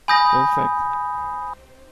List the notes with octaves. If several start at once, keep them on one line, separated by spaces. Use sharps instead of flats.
G#5 B5 D#6 G6 A#6